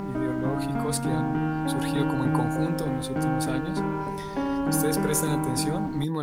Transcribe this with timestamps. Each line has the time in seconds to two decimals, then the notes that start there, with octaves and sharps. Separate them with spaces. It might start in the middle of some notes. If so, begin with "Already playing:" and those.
Already playing: G3
0.15 D#4
0.45 C#3
0.75 A#3
1.05 D#3
1.35 D#3
1.65 C#4
1.96 D#3
2.25 D#3
2.56 C4
2.86 C4
3.16 D#3
3.47 D#3
3.77 G3
4.07 G3
4.36 C#4
4.67 D#3
4.97 G3
5.27 D#3
5.57 D#3
5.87 D#3